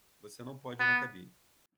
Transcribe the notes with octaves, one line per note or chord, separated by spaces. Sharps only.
B3